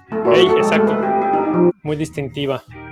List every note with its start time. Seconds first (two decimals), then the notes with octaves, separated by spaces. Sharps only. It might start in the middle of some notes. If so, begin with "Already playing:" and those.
0.12 A3
0.25 F#4
0.36 F#4
0.49 A4
0.60 G#3
0.76 A3
0.87 B4
1.03 G4
1.22 G4
1.33 D#4
1.54 F3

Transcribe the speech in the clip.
Ey, exacto. Muy distintiva.